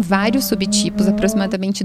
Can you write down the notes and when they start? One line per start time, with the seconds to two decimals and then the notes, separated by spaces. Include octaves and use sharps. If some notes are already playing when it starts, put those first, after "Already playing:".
0.08 G3
0.35 G3
0.64 G#3
0.92 G#3
1.19 A3